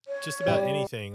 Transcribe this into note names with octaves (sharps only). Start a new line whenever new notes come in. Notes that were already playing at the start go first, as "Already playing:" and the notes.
C#5
G3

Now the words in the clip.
just about anything?